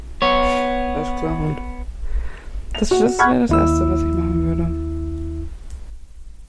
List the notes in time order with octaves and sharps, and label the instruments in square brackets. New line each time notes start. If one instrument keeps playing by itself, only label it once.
[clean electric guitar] B3 C#5
[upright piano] F7
F#4
F#5 B5 C#6 F6 F#6 G#6
[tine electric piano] D#2 E4 E6